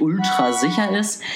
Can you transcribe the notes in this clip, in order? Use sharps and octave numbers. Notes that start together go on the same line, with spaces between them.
F#5 B5 C#6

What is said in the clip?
ultra sicher ist.